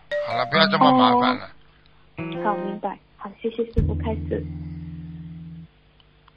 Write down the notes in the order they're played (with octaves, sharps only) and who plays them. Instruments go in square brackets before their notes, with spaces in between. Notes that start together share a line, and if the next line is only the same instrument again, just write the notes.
[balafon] D5
F5
G3
[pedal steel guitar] E3 F#3
[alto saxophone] F3 [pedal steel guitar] C4 D#4
[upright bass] E2 D3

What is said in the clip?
好了，不要这么麻烦了。好，明白。好，谢谢师傅开始。